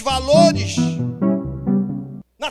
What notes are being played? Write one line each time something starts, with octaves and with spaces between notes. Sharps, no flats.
D2
C#3 E3 G3 D4
G2
E3 B3 E4
B2
G3 C#4 E4
C#2
C#3 G3 B3
C#3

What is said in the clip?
valores, na